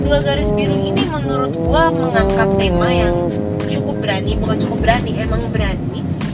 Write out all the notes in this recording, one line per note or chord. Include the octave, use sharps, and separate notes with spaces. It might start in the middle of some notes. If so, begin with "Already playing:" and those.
Already playing: C#3
G#3
G3
C#3
E3
G3
F3
G#2
G#2
A#2